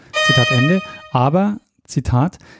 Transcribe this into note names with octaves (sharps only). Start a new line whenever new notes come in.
D#5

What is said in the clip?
Zitat Ende, aber, Zitat,